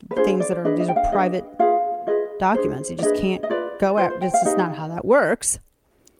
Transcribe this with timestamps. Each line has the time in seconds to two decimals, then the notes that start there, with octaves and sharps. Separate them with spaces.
0.11 B4
0.16 D4 F4 G#4 C5
0.40 D5
0.65 D4 G#4 B4 D#5
0.80 D#5
0.88 G5
0.96 F5
1.12 D4 G#4 B4 D#5
1.59 F4 G#4 B4 F5
2.07 F4 G#4 B4 D#5
2.54 D4 G#4 B4 C5
2.99 D5
3.02 D4 G#4 B4 D#5
3.43 D#5
3.50 F4 B4 D5
3.98 F4 B4 C5
4.10 C5
4.21 G5
4.34 F5
4.45 D#4 G4 B4 D#5